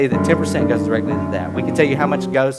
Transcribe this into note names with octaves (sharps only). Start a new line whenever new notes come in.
F#2 D3 G3 A#3
G2 D#3 A3 D4
F#2 D3 A3 D4
A#2 F#3 C4 D#4
F#3 C4 G4